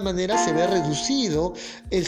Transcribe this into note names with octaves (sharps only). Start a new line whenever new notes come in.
A#3 F4 G#4 F5 A5